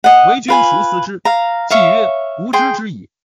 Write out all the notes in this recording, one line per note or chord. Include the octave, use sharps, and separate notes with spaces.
D#5 F#5
F4 B4 G#5
F5 A#5
C#5 E5 F5
G#4 G5 C6